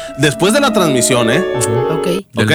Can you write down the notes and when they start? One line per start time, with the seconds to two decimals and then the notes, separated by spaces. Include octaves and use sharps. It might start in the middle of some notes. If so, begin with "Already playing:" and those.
Already playing: E5
0.08 C#4
0.23 A3
0.38 A3
0.52 A3
0.59 E5
0.66 D#4 D#5
0.81 F#4
0.95 D#4
1.10 A4 D5
1.25 F#4
1.32 C#5
1.39 F#4
1.54 C#4 A4
1.69 A#4
1.76 G#4
1.84 A#4
1.98 A#4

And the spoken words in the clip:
después de la transmisión, ¿eh? Ok. Del Ok.